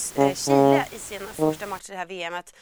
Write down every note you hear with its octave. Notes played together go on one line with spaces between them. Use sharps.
C#3
C#3
D#3